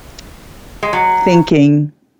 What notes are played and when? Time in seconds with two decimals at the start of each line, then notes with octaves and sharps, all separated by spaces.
0.83 G#3
0.93 F#3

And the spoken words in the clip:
thinking,